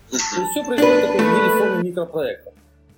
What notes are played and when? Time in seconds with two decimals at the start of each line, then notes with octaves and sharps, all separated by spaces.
0.21 A5
0.78 D4 B4
1.19 A3 B4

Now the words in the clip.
То есть все происходит такой в виде формы микропроекта.